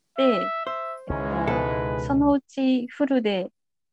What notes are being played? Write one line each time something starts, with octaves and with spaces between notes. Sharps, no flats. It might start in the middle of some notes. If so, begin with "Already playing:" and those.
E5
C5 E5
C#2 G#2 D#3 E3 G#3 C#4
B2 A4 B4